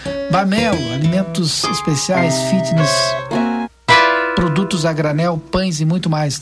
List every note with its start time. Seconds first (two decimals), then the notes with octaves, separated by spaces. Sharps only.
0.05 C#4
0.58 B4
0.72 E4
1.04 E3
1.64 G#4 C6 D6 D#6
2.14 C3 D#4 E5 C7
2.76 C5 C#5
3.31 A#3 C4 F#4 E5 G#5
3.88 E4 F4 B4 D5 E5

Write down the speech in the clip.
Bamelo, alimentos especiais, fitness, produtos a granel, pães e muito mais.